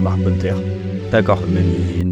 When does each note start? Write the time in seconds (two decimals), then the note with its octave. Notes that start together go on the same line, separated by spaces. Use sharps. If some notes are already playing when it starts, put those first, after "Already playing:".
Already playing: F#2 F#3 B4
0.52 G2 F#3
0.93 A4
1.35 F#2 E3 G3 A4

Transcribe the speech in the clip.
marque Bonne Terre. D'accord. Même usine,